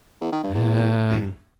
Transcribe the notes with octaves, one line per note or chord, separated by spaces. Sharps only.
E2
D#3
G2
E2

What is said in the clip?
Eh,